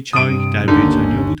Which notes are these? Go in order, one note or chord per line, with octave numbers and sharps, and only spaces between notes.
G2 C3 D#6 D7
G1 D#2 D3 C#4 D#4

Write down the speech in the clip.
چای در بریتانیا بود